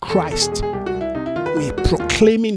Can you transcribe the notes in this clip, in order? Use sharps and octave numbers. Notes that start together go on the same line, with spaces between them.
E2 A4
B2 A4
G#4
G#3 G#4
G#4
C2 G4
F#4
C2
E4
C3 D#4
E4
D#3 F4
B4
E1 B4
E1 F#4
D#2 F4